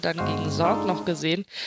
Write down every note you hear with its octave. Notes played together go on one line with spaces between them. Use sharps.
G1 G#3 F#4 C5 F5
G#3 D4 D#4 F4 A4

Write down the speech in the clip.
dann gegen Sorg noch gesehen,